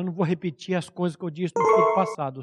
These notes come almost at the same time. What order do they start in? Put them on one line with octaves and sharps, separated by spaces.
A#4 C6 A4 C#6 E5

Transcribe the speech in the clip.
Eu não vou repetir as coisas que eu disse no estudo passado.